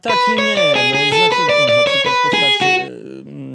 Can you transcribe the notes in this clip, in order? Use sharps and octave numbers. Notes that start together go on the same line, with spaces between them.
B4
C#5
D5
G#4
G#4
A4
B4
D5
D5
C#5
B4
G#4
F#4